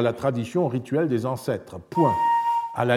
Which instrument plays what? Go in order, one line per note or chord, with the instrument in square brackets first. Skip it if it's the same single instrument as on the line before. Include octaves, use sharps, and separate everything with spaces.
[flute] A#5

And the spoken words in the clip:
la tradition rituelle des ancêtres. Point. À la